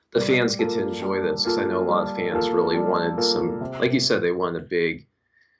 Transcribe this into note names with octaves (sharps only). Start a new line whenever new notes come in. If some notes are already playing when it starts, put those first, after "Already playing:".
G3
A#3 F4 A4
G3
A#3 F4 A4
G3
A#3 F4 A4
G3
A#3 F4 A4
C3